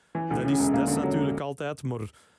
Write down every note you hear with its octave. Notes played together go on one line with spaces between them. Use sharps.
E3
D2
C#3
E1
A#3
D3
F#3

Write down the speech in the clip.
Dat, is dat is natuurlijk altijd, maar